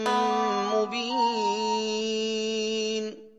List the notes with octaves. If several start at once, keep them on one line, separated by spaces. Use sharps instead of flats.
B3
D6
A#5